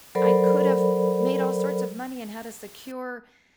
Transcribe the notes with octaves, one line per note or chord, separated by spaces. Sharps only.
F#3 A4 A#4 C5 D5 B5